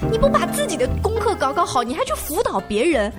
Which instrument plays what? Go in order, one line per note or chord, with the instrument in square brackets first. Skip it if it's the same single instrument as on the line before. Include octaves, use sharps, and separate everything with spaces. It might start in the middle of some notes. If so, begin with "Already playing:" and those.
[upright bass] D2 [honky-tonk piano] C3 D#3
[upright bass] A3 E4
E2 D4
[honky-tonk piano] G#4